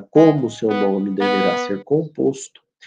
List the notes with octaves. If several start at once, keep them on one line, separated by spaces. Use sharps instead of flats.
G#3
B3
B3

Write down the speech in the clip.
como seu nome deverá ser composto